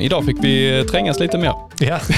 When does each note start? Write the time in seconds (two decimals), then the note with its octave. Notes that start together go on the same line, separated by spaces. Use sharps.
0.19 D4
0.39 A3
0.75 A4
0.95 F5
1.13 G4
1.29 E5
1.46 A5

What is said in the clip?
Idag fick vi trängas lite mer. Ja,